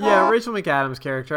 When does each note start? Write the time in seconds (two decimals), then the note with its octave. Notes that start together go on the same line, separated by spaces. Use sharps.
0.02 C#4
0.05 E4
0.08 F4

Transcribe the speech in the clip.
Yeah, Rachel McAdams' character.